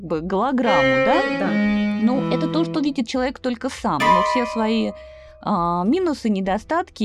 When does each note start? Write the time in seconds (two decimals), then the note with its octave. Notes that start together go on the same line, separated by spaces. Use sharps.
0.64 C4
1.11 C#4
1.44 G#3
2.12 E3
4.00 D5 D#5 B5 C6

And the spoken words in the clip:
бы голограмму, да, Да. ну, это то, что видит человек только сам, но все свои а, минусы, недостатки